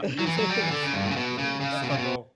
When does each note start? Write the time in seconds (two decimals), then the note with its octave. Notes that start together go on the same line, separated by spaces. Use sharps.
0.19 F#3
0.26 E3
0.37 F#3
0.49 G3
0.60 E3
0.71 D3
0.82 C#3
0.93 G2
1.04 A2
1.11 C#3
1.16 B2
1.38 C#3
1.61 C#3
1.83 B2
1.90 C#3
1.98 B2